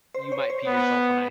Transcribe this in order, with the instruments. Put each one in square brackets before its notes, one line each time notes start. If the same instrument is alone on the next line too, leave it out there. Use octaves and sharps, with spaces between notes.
[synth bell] C5
C#5
C5
[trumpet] B3